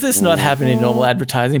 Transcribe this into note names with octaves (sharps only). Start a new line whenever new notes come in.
G2
A3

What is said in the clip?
this not happen in normal advertising?